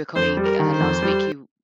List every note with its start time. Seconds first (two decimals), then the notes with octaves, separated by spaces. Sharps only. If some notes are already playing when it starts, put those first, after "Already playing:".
0.15 F2 C5
0.37 G3
0.44 A#4
0.59 D#3
0.73 C5
0.80 F2
1.02 G3